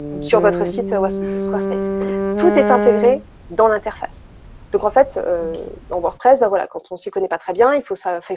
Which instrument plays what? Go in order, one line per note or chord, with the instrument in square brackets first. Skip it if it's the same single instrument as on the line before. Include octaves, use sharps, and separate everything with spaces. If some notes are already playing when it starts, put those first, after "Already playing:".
Already playing: [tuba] D3
F3
G3
G#3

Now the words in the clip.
sur votre site euh, Squarespace. Tout est intégré dans l'interface. Donc en fait, euh, dans WordPress, ben voilà, quand on s'y connaît pas très bien, il faut, ça, il